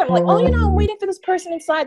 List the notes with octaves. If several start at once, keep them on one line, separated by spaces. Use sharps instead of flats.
F3
D#2